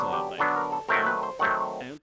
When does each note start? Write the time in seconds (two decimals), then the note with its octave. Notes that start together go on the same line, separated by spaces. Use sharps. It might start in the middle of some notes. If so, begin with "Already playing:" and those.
Already playing: D3 F#3 B3 D4
0.13 G4
0.38 D3 F#3 B3 D4 A4
0.56 A#4
0.72 A4
0.89 D#3 F#3 A3 C4 A#4
1.06 B4
1.23 C5
1.39 D#3 F#3 A3 C4 F#5